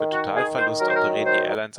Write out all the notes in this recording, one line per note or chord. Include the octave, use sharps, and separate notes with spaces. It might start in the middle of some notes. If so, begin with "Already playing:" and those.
Already playing: D#3
F#4
D#3 G#4
C5
F#3 A#4
C5
A#4
D#3 C5